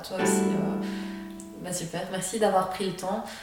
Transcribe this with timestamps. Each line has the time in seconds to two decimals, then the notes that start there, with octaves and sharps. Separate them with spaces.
0.19 G3 A3 D4 E4 F#4 A4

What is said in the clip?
toi aussi. Euh. Bah, super, merci d'avoir pris le temps